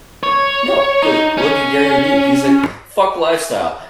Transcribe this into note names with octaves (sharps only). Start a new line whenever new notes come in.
C#5
D#4
C#4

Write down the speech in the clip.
No, because look at Gary Vee. He's like, fuck lifestyle.